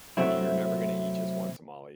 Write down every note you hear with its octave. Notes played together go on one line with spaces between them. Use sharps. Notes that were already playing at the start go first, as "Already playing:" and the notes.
C3 F#3 A3 C4 E4